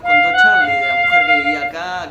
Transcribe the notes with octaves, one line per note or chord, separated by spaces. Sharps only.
F5
F#5
F5